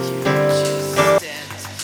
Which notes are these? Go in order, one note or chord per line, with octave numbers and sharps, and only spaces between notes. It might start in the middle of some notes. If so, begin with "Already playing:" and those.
Already playing: C3 F3 A#3
D3 G3 C4 E4
E3 G3 A#3 D4 A4